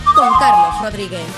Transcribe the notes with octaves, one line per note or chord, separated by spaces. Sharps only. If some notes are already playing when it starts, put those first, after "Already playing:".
D6
D#6
F#5
C6
G#5